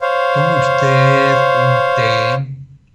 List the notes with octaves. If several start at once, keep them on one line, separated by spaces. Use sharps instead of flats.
C5 C#5 F5